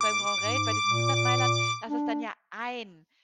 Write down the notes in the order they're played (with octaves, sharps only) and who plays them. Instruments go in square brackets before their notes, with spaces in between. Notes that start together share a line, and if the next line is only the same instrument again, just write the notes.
[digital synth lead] D6
[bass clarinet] G#2
A#2
D4